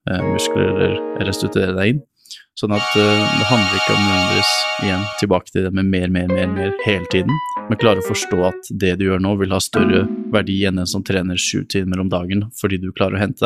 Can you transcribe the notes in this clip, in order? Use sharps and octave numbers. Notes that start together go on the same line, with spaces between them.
A#3 D#4 G#4 A#4 C#5
D#5 F#5 G#5 C#6 D6 F6
C5
G#3
G4
B4
F3
B5
G#2
A#4
G3
F#4
G#3 A3 B3 D#4 F#4